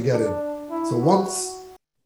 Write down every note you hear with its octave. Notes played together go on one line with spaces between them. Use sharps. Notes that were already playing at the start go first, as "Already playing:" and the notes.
D4
E4
F#4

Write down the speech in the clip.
get in. So once